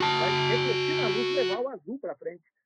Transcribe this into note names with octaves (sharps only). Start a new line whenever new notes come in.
F#4 A5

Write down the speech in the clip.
Vai refletir na luz e levar o azul para frente.